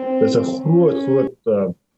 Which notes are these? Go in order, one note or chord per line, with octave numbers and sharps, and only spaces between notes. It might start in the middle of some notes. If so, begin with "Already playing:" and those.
Already playing: C4
C#4